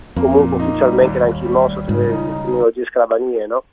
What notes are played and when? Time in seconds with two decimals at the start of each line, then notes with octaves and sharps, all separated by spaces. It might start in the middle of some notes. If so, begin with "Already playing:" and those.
0.16 F2 A#3
0.38 A#2
0.60 D#4
0.81 G3
1.02 D#2
1.24 D#2
1.45 G3
1.67 G3
1.88 G#2 C#3
2.10 D#4
2.32 D#4